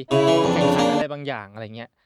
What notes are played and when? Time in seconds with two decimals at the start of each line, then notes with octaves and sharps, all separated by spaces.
0.11 C#3 E4
0.27 E3
0.44 F2 D4
0.61 C#3
0.78 A#3